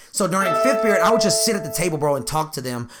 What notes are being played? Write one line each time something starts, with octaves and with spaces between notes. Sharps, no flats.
A4 E5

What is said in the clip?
So during fifth period, I would just sit at the table, bro, and talk to them.